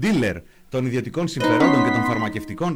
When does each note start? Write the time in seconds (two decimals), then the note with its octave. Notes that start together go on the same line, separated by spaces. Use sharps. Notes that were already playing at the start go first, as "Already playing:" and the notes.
1.40 D#4 B4 C5 D#5
1.60 B3 C#4 C#5 C6 B6